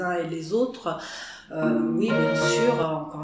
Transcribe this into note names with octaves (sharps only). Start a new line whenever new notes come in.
A#3 E4 F4
D#3 A#4 C#5 D#5
D3 F4 D#5